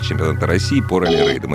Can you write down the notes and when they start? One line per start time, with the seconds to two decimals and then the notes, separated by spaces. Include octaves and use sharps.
0.01 F#2 B2
1.06 B3 G#4 E5 F#5 G5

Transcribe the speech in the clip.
чемпионата России по ралли-рейдам.